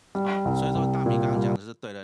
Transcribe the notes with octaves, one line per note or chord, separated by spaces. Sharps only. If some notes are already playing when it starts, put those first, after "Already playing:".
G3
C2
C2
A#2
G3